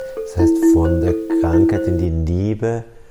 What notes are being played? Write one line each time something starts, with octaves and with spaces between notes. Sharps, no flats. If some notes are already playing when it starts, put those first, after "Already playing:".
Already playing: C5
A4
E4
E4
C5
A4
E4
E4
C5